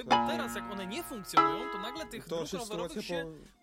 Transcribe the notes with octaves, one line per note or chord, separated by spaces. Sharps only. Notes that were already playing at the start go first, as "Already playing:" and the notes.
A#2 F5 G#5 B5
E4 G#4 B5 E6